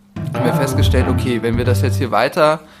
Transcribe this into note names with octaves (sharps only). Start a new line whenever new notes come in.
E3
A2
A#2
F3
D3
C3
G2
F2
E2
F2
A#2
A2
A2
G2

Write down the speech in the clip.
haben wir festgestellt, okay, wenn wir das jetzt hier weiter